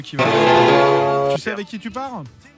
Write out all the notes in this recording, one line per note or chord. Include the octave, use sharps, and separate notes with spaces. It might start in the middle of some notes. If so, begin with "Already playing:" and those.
B2
A2 A3 F4 G#4 B4
B2
C#3